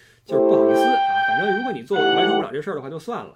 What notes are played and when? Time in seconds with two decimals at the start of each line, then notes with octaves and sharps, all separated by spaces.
0.30 A3 E4 G4 C5
0.71 G5
1.94 A2 E3 A3 D#4 G4 F#5